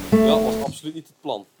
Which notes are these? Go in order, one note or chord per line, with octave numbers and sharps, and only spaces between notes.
A3